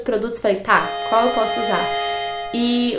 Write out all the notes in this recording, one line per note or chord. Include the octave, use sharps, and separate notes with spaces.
G#4 D#5 F5